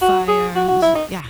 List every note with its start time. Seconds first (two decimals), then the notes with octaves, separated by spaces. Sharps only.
0.01 F#4
0.28 G#4
0.55 F#4
0.68 F#4
0.82 E4
0.95 D#4